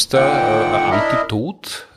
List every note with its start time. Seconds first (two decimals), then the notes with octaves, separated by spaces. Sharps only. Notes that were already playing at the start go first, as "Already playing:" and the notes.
0.14 A#2 D3 D#3 A#3 F#5 G5
0.91 D4 E4 A#4 D#5 E5